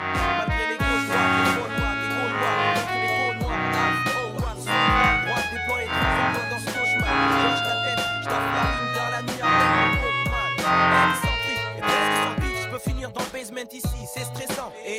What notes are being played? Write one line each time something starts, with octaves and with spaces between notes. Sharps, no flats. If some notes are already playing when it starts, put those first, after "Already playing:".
Already playing: F#2 D#3
F4
D#4
C#4
F#2 D#3 C#4
C#4
G#2 D#3
F4
F#4
F#2 D#3
D#5
G#2 D#3 F5
F#5
G#5
F#5
F2 C3 D#3 F5
G#5
F#5
D#2 C#3 G#5
F5
D#2 C#3
D#5
F2 D#3 D#5
C#5
C#5
C#5
F2 C3 D#3 D#5
C5
A#4
G#2 D#3 G#4
F#4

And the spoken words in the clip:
Malgré les gauches droites, les Gaulois, des Gaulois Contre les peaux noires, Alf, Owan S'octroie le droit de déployer troisième doigt dans ce cauchemar J'hoche la tête, j'taffe la rime dans la nuit avec mon Walkman Excentrique et presque sans pique, je peux finir dans le basement ici, c'est stressant et